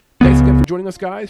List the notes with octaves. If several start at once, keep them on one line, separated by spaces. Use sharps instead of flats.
C#2 C#3 G#3 B3